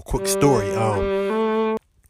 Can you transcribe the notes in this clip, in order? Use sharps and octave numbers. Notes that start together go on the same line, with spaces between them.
G3
G3
A3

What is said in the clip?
quick story. Um,